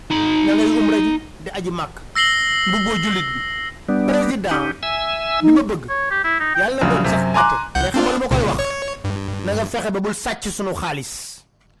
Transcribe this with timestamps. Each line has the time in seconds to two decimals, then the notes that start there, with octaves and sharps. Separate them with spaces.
0.10 D#4 B5
2.15 E6 A#6 C7 F#7 G7
3.89 G3 B3 D4
4.51 C#4 D#4 G4
4.83 E5 G#5 E6
5.41 D#4
5.90 C#5
6.11 G4
6.24 E4
6.40 D#4
6.55 G5
6.81 A#1 C#3 F#3
7.04 F#2 C3
7.34 G#5 A#5 C6 D6 F#6
7.75 C2 F#5 G6
7.94 C4 D4 F4
8.31 C2 A#2 C#3
8.59 C#5
9.04 G2